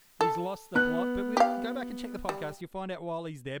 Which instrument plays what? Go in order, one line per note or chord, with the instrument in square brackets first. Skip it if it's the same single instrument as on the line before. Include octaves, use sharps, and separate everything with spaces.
[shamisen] A4
[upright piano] B3 F#6
[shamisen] G4 F5
G3